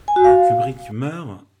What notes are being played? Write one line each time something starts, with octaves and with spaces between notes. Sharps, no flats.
G#5
F#4
F5